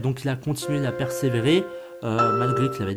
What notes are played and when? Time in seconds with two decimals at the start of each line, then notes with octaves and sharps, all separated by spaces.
0.62 F4 C5
2.19 A#2 G4 E6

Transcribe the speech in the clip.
donc il a continué à persévérer, euh, malgré qu'il avait